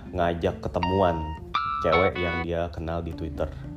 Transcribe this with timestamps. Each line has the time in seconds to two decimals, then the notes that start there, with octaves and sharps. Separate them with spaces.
0.83 A#5
1.55 D6 E6 F6
1.92 A#4 D5 F#5 C#6 E6
2.15 B3 F#4